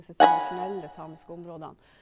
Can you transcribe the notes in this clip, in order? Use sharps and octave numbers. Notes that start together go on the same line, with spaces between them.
F#5 G#5 A#5 B5